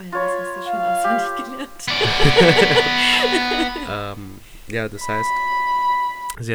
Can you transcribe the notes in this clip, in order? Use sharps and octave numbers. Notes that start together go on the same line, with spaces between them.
F4 C#5 B5
F5
G4
B3 D5
B5